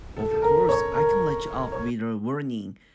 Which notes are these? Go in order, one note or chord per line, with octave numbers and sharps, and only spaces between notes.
A4
A4
A#4
C#5
A#4
C#5